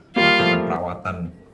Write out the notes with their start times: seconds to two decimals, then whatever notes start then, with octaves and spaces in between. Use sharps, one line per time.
0.16 G3 A#3 F4
0.39 F3 A3